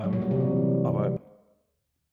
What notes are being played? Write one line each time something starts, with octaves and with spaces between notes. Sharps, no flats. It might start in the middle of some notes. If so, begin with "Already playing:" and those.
F#3
A#2
G3
C3
E3